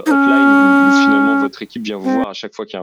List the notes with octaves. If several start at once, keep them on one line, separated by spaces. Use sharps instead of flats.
D#4
C#4
C4